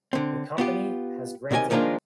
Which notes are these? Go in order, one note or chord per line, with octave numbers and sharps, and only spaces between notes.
D3 C4
B3 F4 G4
B1 C3 D#3 F#4 D#5 G#5
D#3 F3 G#3 A#3 D4 F4